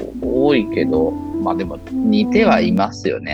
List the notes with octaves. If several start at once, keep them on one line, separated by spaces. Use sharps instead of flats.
B3
C4
D4
E4
C4
D4
E4
C4
B3
A3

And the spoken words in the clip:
多いけど、まあでも似てはいますよね。